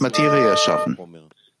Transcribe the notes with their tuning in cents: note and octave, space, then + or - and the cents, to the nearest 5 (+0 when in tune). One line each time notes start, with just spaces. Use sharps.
A4 +0 D#5 -35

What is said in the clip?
Materie erschaffen.